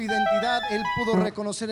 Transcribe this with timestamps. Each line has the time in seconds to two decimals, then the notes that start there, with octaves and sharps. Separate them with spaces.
0.08 G5
0.26 E5
0.43 A6
0.63 G#5
0.85 B5
1.13 F#3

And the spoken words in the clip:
identidad, él pudo reconocer